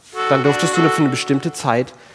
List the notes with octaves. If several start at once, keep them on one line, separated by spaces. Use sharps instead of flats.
F#4 A4
D4 F#4
F#4 A4